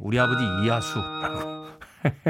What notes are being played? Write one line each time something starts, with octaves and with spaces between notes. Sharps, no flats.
D#3 D#6 F6 F#6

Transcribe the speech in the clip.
우리 아버지 이하수라고.